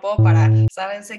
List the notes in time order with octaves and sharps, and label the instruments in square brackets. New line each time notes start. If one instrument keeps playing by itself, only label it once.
[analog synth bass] A2